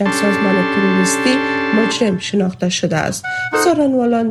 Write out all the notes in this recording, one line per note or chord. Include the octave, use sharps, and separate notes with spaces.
C#4 D4 G4 A4 A5 C6
F#5
D#4 F4 A4 C5 F#5